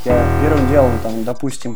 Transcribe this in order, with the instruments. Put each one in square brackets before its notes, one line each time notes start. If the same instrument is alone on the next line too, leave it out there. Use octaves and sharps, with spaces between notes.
[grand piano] E1